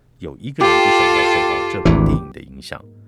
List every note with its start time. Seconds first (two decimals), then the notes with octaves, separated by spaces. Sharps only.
0.61 F4 G4 A4
1.85 G#1 D2 E3